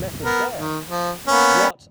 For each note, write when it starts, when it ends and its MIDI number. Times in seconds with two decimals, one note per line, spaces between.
0.23 0.46 59
0.23 0.46 70
0.56 0.79 51
0.87 1.12 53
1.27 1.67 58
1.27 1.67 59
1.27 1.67 61